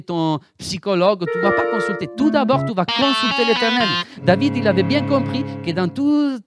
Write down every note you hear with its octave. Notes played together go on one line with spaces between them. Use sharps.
A4 A#4
F4 D5
A3
C#3 E5
A#3
A3
C#4
B3
F3
G#2 C#3